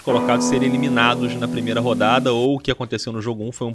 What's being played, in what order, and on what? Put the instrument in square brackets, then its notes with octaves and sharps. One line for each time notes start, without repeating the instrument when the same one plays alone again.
[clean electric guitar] E2 B2 B4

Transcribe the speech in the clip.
colocados serem eliminados na primeira rodada ou o que aconteceu no jogo 1 foi um